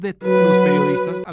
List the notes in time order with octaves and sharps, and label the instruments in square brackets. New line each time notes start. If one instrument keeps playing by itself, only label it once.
[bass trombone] F#3 [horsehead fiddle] B4